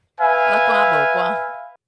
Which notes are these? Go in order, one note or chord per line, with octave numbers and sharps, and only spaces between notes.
B4 E5 F5 G#5